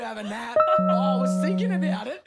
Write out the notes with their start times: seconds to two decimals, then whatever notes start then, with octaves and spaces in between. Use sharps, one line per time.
0.56 D#5 E6
0.78 F#3